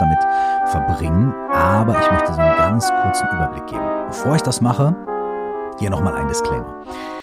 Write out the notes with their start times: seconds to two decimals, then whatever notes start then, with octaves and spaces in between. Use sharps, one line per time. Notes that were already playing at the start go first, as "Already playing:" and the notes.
Already playing: G5
0.14 B3 E4 G4
0.59 B3 D4 G4
1.03 C4 E4 G4
1.48 G3 C4 C#4 F4 C#5
1.93 B3 D#4 E4 G4 D#5
2.37 B3 D4 E4 G4 E5
2.82 B3 D4 F4 F#4 F#5
3.27 A#3 D#4 F#4
3.71 G#3 C4 D#4 E4 G4 D#5
4.16 G3 A#3 B3 D#4 G4 A#4
4.61 G3 A#3 D4
5.06 G3 C4 F4 G#4
5.50 C4 E4 G4
5.95 A#3 C4 E4 G4 A#4
6.39 A3 D4 F#4
6.85 C4 D#4 F#4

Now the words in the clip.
damit verbringen, aber ich möchte so einen ganz kurzen Überblick geben. Bevor ich das mache, hier nochmal ein Disclaimer.